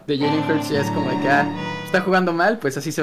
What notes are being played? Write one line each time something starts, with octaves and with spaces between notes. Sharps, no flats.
A2 D3 C4 D4
A2 D3 F#3 D4 A#5
D#3 B4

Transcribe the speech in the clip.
De Jalen Hurts ya es como de que, ah, está jugando mal, pues así se